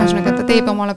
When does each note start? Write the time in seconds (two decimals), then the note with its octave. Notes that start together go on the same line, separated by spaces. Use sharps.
0.01 F3
0.25 B3
0.49 B3